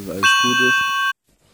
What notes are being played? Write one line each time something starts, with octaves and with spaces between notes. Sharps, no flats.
C#6 G6 E7 F#7